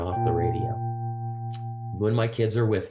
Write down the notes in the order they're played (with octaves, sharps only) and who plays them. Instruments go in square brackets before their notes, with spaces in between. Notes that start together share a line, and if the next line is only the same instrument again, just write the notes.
[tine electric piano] A#2 G5